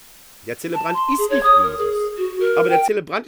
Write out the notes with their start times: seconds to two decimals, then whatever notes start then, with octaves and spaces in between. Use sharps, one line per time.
0.74 A5
0.94 C6
1.18 G#4
1.30 C#5
1.43 D#6
1.62 A#4
1.78 G#4
2.18 F#4
2.40 A#4
2.70 G5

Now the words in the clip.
Der Zelebrant ist nicht Jesus. Aber der Zelebrant